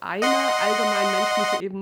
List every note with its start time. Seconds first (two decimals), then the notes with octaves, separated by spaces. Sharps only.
0.22 D#5 F#5 C6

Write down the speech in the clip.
eine allgemein menschliche eben